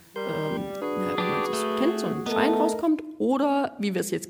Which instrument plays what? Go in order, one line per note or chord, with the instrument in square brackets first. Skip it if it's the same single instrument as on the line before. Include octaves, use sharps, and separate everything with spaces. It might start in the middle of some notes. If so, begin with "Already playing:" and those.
[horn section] G3 [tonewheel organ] A#4 C6 G6
[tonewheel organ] D4 B4 [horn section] F#4 G#4
[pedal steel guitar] D4 G4 D5 [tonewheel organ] B4
[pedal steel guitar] A3
[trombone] A3 [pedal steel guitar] B3 [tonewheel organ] A#4 D#5